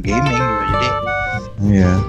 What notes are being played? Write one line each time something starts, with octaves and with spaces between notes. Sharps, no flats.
F4
A4
F#5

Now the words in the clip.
gaming gitu. Jadi Iya.